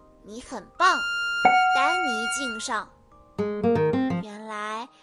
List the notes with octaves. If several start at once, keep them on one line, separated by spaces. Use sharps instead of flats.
F6
F#5
G#3
A#3
D#3
C4
F3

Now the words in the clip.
你很棒，丹尼敬上。原来